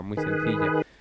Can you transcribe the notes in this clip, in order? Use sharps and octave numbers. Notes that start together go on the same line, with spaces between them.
D#3 G#4 B4